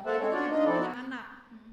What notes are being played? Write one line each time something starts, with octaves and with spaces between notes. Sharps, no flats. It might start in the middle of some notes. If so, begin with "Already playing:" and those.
A4 C5 E5 F#5 A5
G#3 C4 A4 C#5
D4 F4 F#4 C#5 D5
D4 D#4 F4 D#5
F3 C4 D#4 E4 A4 D5
F#4